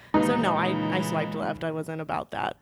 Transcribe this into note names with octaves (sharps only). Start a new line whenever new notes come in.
D#2 A#2 C#3 E3 G#3 D#4 B4